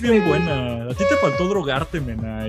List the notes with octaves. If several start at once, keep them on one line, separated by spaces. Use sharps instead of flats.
G#4
C#5